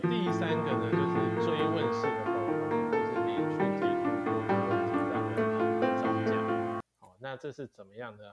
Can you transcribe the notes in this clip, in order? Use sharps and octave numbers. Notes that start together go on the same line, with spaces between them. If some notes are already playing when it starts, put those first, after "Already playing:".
F3
A2
A#3
A2
F3
A2
A#3
A2
A#3
A4
F4
D#3
A#3
A4
F4
D#3
G3
F4
D4
A2
G3
F4
D4
A2
A3
F4
C4
A2
A3
F4